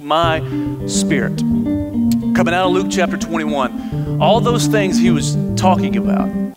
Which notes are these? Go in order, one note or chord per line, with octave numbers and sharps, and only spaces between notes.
C3
C3
D4
C3
G2
G3
D#3
D#3
A#3
G2
D4
G2
A#3
C3
A#3
C3
C3
D4
G3
G3
C4
A3
C4
A3
C4
C4
D3
D3
G3
D3
D3
D4
G3
A#3
D3
D3
G3
A2
G3
G3
G3
G3
C4
G3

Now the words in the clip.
my spirit. Coming out of Luke chapter 21, all those things he was talking about